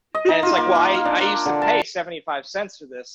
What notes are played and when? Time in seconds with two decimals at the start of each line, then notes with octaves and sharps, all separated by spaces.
0.15 D#5
0.29 D#4
0.43 F4
0.58 A#3
0.75 F5
0.94 F5
1.05 D4
1.20 A#5
1.45 D3
1.62 A5